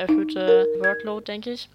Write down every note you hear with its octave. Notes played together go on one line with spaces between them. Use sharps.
D#4
A#4
G#6